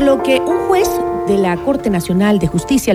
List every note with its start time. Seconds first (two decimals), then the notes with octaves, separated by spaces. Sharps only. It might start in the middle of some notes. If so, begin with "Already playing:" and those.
0.01 F4
0.10 G4
0.19 F4 A4
0.50 G4 A#4
0.81 F4 A4
2.58 A4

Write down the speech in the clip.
lo que un juez de la Corte Nacional de Justicia